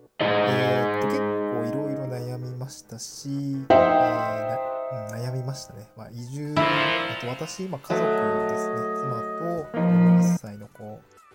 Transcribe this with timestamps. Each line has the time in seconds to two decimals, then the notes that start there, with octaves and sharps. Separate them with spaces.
0.21 D#4 G#4 D#5
3.70 D#4 C5 E5 G5
6.56 A#2 F3 E4
7.90 F#3 A3 D#5
9.74 F3 A#3 D#4